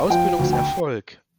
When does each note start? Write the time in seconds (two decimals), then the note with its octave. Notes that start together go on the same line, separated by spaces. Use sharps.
0.10 F3 G5
0.39 D2
0.53 G5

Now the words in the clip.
Ausbildungserfolg